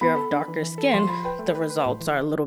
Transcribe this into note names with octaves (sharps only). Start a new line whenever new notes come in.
B3 B5
A4
D4
E3
E3
A4
F3 C6
F3 B5
B4 G5
A3
B4
B4
A2
E3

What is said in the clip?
you're of darker skin, the results are a little